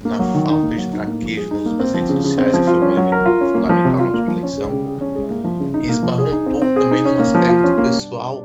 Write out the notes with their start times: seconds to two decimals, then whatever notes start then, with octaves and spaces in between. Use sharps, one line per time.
0.05 A#3
0.19 F#3
0.34 D#3
0.49 D#4
0.63 A#3
0.78 F#3
0.93 D#4
1.07 A#3
1.22 F3
1.37 G#4
1.51 D#4
1.66 A#3
1.80 C4
1.94 F3
2.09 C#3
2.24 C#3
2.38 C4
2.54 F3
2.67 F4
2.82 C#4
2.97 F#3
3.12 A#4
3.26 F4
3.41 C#4
3.55 A#3
3.69 F3
3.85 C3
3.99 F4
4.14 A#3
4.28 F3
4.43 C#4
4.58 G#3
4.72 C#3
4.86 G#4
5.01 C#4
5.15 G#3
5.30 A#3
5.44 F3
5.60 C#3
5.74 D#4
5.89 A#3
6.03 F3
6.18 G#4
6.32 D#4
6.46 C4
6.62 C4
6.76 G#4
6.91 D#4
7.05 C#4
7.19 A#3
7.35 F3
7.49 F4
7.64 C#4
7.78 A#3